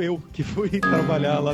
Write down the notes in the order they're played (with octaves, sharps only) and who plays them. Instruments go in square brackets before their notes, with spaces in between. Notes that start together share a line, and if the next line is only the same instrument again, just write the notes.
[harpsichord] F#2 [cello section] C#3 C4 [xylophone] D#6 G#6